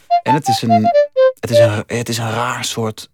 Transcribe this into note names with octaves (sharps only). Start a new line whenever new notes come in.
F5
A5
G5
F5
F5
D5
C5
D5